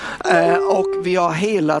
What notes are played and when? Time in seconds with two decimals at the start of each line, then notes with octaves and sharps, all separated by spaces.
0.25 F#4
0.35 D5
0.46 G4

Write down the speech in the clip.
Eh, och vi har hela